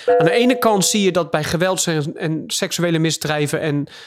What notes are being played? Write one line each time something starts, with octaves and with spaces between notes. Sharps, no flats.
B4 F5